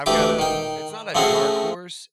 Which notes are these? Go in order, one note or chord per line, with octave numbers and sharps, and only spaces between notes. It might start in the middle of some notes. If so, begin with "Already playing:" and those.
D2 E3 A3 G4 D6
D#3 G5
F3 A3 C4 C#4 F#4 G#4